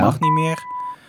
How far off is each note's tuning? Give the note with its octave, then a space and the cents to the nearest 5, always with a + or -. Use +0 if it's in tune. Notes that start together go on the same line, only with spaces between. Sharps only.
B5 +10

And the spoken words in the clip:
mag niet meer.